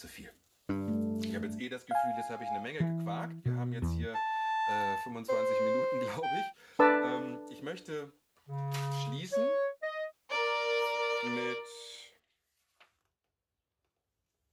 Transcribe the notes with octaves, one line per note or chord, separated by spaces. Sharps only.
G2 D4
A3
F5 G#5
E3
B2
E2
A5
C5
G5
D4 A4 B4 D5 A5 E6
C#3
C#5
D#5
A#4 D5